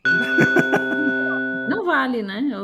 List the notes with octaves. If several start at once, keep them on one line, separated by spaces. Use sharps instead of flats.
C3 F#6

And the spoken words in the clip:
Então, não vale, né?